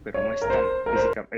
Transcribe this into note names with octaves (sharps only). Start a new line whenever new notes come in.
C#5
A#4
C5
A#4
C5